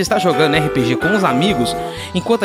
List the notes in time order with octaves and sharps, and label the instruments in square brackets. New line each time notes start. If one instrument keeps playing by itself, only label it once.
[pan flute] F#5
[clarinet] G4 [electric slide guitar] A4 B4
[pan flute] E4
[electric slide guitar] F4 G#4 A4 [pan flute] F#6
[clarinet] E3 [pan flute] F5